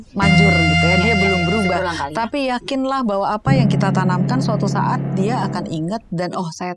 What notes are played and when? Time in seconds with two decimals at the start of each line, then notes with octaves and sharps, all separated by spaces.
0.22 F2 E3 F5
3.47 C#3 F3 G3 G#3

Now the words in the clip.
manjur gitu ya. Ya, Dia ya, belum ya. berubah. Kali ya. Tapi yakinlah bahwa apa yang kita tanamkan suatu saat dia akan ingat dan oh saya